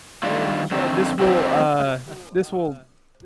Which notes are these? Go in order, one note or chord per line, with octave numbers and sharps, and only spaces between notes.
D#3 G3 D4 F4
F2 D3 A3 C4 D#4
D3 F3 C4 D#4 G4